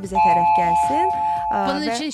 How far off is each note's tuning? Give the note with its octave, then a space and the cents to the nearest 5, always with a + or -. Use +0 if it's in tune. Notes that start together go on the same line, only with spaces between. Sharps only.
F5 +0 A5 -35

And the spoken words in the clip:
bizə tərəf gəlsin. ə, Bunun və- üçün